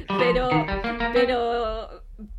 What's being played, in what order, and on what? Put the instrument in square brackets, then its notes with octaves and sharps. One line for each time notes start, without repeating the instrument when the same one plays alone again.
[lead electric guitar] G3
F3
D#3
G3
A#3
A#3
C4